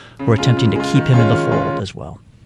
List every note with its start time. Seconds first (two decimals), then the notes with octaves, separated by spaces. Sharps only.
0.19 C#3
0.38 G#3 F4
0.57 C#3
0.75 G#3 F4
0.95 D#3
1.14 G#3 C#4 F4
1.33 D#3
1.52 G#3 C#4 F4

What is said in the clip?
who are attempting to keep him in the fold as well.